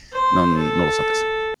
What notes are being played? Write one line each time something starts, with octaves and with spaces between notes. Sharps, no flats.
C5
A4